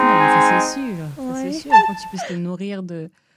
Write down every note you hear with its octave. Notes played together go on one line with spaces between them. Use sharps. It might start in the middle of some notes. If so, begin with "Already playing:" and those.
Already playing: G#3 C4 D#4
G#5
A5